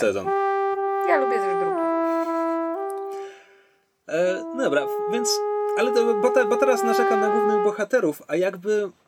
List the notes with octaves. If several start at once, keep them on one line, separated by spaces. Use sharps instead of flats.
G4
G4
E4
E4
G4
E4
G#4
G4
G#4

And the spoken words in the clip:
sezon. Ja lubię też drugi. E, dobra, więc. Ale to, bo, te, bo teraz narzekam na głównych bohaterów, a jakby